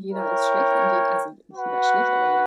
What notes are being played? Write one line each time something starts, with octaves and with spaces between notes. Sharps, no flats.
E4 A#4 C#5 G5
F#4 B4 F#5